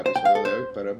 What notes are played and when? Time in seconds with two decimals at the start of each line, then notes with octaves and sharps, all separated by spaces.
0.06 C5
0.16 G5
0.25 F5
0.35 A4
0.45 C5